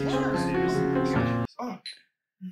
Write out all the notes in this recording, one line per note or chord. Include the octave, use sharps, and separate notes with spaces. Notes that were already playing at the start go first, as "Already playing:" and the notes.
Already playing: C#3
C4
F3
F#4
C#3
C4
A#2